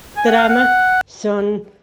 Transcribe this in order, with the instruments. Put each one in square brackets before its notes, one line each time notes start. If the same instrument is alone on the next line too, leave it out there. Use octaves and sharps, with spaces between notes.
[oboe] G#5
F#5
F5
F#5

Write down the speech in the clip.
trama son